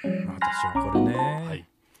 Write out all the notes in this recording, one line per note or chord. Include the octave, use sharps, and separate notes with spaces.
F3 G3 C#4
G#5 B5 C6 F6 F#6 A#6
A#1 C#4 A#5 D6
G3 B3 D#4 F4 F#4
C5 A5